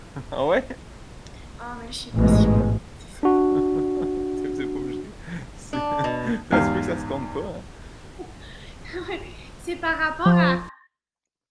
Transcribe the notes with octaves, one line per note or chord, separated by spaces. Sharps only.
A1 G#2 B2 G#3
D4 F#4
D4
B2
E2 G#2 G4 F5
F3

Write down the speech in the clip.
ah ouais? Ah, mais je sais pas si je peux c'est ça. pas obligé. ça se peut que ça se compte pas. Hein? c'est par rapport à.